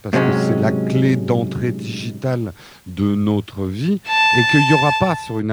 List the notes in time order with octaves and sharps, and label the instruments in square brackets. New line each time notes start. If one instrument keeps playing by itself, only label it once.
[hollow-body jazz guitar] G#2 C3 F#3 G#3 C#4
[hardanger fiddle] A5